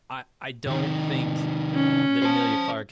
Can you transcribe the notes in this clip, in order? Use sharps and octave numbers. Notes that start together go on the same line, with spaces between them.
C3 D#3
C#4
C5 A5